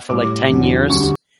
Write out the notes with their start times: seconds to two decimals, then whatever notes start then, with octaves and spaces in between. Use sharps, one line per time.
0.09 A2 G3 D6
0.50 E2 D3 F#3
0.89 D2 D3 G3 C#6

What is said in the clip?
for like 10 years.